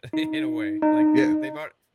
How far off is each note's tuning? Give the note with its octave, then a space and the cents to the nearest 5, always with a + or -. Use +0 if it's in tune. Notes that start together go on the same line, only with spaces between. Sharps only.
D#4 +10
D#4 -25